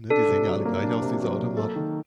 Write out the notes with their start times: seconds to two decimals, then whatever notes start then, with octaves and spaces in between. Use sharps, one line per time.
0.10 D4 A4
0.28 C3
0.47 F#3
0.65 A#3
0.84 D4
1.01 C3
1.20 F#3
1.39 A#3
1.57 A4
1.76 D#3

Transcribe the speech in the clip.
Ne? Die sehen ja alle gleich aus, diese Automaten.